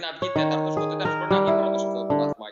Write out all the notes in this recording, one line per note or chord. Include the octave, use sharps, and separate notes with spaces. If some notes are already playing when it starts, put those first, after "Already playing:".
C#5
D#3
G#4
A#4
G3
E4
D3